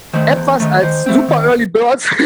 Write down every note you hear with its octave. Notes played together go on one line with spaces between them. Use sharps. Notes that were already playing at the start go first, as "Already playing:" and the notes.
D#3 A3 C5
E2
D#3 A3
D#3 C5
A3 C4
D#3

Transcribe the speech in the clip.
etwas als super Early Bird